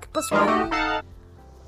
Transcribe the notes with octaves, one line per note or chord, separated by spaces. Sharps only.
E6
E3 G3 G#3 F4 A#4
A3 F#4 G4 D#5
D#4 A4 F5 F#5 A5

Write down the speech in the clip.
¿Qué pasó ahí?